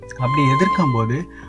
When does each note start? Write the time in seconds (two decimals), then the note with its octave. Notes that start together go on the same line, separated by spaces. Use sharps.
0.22 C6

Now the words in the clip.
அப்படி எதிர்க்கும் போது